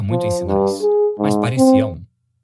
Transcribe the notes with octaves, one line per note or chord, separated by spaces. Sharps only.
F3
G2
G#4
G#2
C4